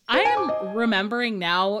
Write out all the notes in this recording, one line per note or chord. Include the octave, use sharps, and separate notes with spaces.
C5
G#5
D6
D#5